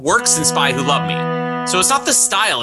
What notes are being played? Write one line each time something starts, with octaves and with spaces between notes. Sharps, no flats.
E3 B3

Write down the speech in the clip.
works in Spy Who Loved Me. So it's not the style,